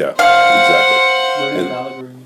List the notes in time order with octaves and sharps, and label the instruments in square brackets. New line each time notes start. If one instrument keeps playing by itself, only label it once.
[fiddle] C5 F#5 [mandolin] F5